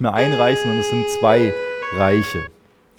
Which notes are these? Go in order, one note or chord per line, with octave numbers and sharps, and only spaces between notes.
G#4
B4
C#5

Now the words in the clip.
mehr ein Reich, sondern es sind zwei Reiche.